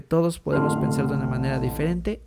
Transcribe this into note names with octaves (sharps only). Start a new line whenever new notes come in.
A1 F2 D3 A3 C6 F6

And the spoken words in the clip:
todos podemos pensar de una manera diferente,